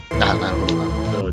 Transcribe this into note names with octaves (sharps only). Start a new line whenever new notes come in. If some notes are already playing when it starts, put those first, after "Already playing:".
A2 E3 C6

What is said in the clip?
あなるほど、なるほど。